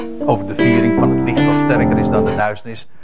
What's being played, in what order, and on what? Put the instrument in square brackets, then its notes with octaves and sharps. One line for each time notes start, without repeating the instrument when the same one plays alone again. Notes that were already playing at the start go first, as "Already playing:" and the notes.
Already playing: [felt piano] A#3 [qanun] E4
[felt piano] D4
[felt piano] G3 [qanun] E4
[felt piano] C2
[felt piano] D3 [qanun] D4
[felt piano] F1
A3